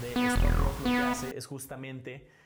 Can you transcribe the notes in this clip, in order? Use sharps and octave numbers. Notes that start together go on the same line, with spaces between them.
B3
E1
B3